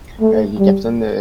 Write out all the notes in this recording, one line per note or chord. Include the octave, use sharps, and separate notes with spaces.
A3
G3